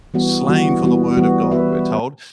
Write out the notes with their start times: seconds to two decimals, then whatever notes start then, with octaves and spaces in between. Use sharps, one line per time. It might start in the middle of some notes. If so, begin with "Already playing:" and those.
0.14 E3 G3 B3 F#4
0.48 E3 G3 B3 F#4
0.82 E3 G3 B3 F#4
1.17 E3 G3 B3 F#4
1.51 B3 F#4 B4 E5